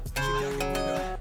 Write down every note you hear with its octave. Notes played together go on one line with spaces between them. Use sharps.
C#3 C5
F#3
D#5